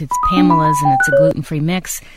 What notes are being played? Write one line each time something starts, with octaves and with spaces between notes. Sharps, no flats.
B5
D#6
D4
B5
B5
G5
F#6
C#5